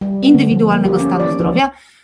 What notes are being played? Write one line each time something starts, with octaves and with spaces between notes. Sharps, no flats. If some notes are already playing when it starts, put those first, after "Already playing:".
G3
B3
D3
F3
A#3
G4
C#4
D5
F3